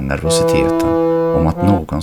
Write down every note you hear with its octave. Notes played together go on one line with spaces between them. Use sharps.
E3
F3